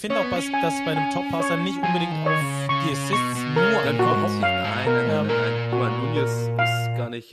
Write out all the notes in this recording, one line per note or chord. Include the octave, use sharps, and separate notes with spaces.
C#4 C#5
B3
C#4
G#5
G#5
C#5
F3 G#5
D#3
C#5
C#3
C#3 C#6
C#3
B2 C#6
B2
C#3 A#4
A#2
F#4
G#2
F#2 F5
G#2
B2 A#4
G#2
A#2 A#4
F#4
A#4
F5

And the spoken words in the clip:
finde auch, dass, bei einem Top-Passer nicht unbedingt auf die Assists nur nein, ankommt. Überhaupt nicht. Nein, nein, nein, ähm, nein, nein. Guck mal, Nunez ist gar nicht